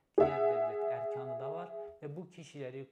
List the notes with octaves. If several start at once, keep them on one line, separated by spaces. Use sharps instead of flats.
G#4 E5 F#5